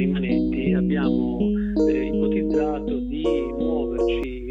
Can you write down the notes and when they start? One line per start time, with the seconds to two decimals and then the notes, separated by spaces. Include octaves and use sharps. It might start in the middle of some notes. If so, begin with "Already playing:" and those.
Already playing: F#3
0.29 B3 D#4
0.66 F#3
1.03 B3 D#4
1.40 G#3
1.76 D#4 A#4
2.13 G#3
2.50 D#4 A#4
2.88 B3
3.24 F4 A#4 C#5
3.60 B3
3.98 F4 A#4 C#5